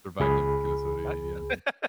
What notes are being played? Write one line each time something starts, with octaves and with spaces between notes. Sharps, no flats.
C#2 G#4 B5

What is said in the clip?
Survive them, que lo sobrevivieron.